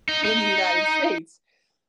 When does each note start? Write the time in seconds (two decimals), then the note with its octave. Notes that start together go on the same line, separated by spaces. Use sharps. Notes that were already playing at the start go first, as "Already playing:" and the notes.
0.09 D#4
0.25 D#4